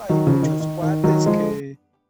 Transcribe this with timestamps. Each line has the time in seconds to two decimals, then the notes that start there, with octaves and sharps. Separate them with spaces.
0.09 D#3 F#3
0.27 C#3 F3
0.42 D#3
0.60 D#3
0.82 D#3
1.04 D#3 F#3
1.26 F3 G#3